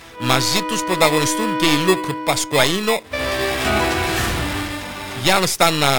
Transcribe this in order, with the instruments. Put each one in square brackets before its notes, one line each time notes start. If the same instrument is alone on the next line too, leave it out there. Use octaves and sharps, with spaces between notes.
[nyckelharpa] D#4 B4
[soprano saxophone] D5
[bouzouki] G#3 D#4 E5 [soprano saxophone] F#4
[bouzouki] B4
A#2 F#3